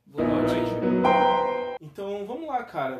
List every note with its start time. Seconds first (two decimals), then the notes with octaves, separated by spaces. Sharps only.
0.18 A#1 B3 D#4 E4 A#4
0.82 F#3 B3
1.03 B4 C5 G5 A#5 C6